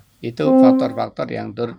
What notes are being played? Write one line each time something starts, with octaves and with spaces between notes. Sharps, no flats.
C4